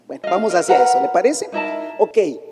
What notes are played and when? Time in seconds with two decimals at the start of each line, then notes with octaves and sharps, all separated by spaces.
0.24 D#5 F5
0.49 A#4 D#5
0.68 A#4 B4 F#5 A#5
1.52 D#4 E4 A#4 A5